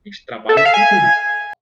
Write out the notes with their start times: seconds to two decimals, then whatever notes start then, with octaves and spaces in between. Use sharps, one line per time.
0.49 A4
0.57 E5
0.65 F5
0.74 G#5